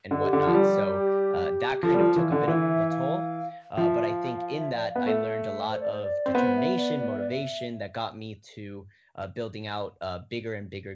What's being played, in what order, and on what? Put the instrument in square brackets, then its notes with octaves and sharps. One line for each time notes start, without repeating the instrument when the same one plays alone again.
[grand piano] D3 [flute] A4
[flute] G4
[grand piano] D3
F3
G3
[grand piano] F3 [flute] A4
[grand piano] G3
F3
[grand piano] E3 [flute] F5
[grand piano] D3
[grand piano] E3 [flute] E5
[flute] E5
F5
[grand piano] F3 [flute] E5
[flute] F5
F5
E5
D5
F5
[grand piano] B3
[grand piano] A3 [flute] E5
[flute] C5
D5
C5
D5
[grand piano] C4
[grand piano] B3 [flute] C5
[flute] E5
D5
D5
E5
D5
E5